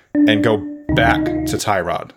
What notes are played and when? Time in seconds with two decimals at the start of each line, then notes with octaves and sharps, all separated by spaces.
0.15 D4
0.89 D2 C3 D#3 D#4
1.08 D#4
1.27 F4